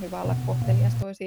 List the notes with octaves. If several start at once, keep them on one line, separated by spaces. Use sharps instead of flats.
B2
A#2